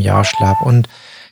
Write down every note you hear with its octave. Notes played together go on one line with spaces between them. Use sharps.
C#6
E5
A5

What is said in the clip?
Jahr schlapp und